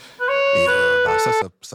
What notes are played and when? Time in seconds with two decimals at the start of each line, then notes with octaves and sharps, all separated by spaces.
0.20 B4
0.28 C#5
0.68 B4
1.07 A4